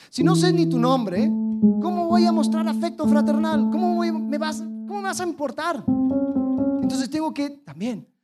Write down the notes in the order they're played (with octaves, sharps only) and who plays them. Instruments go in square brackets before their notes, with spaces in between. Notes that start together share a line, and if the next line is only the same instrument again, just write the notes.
[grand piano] E3
A3
G#3
A3
A3
A3
C4
C#4
C4
C#4
C4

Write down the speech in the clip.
Si no sé ni tu nombre, ¿cómo voy a mostrar afecto fraternal? ¿Cómo, me, vas, ¿Cómo me vas a importar? Entonces tengo que también